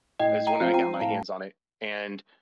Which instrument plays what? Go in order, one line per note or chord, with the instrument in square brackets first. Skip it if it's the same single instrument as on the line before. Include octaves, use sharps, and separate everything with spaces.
[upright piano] A2 [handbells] D#5 G5
[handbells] G5 A#5
[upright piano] F3 C4 F4
[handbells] G5 A#5
[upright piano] A2 [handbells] F5 A5